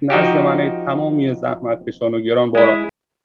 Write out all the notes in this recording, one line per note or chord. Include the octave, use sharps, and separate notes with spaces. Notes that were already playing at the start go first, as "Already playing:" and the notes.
F3 D#4 F#4 G4
G#3 E4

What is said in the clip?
نزد من تمامی زحمت کشان و گران بارا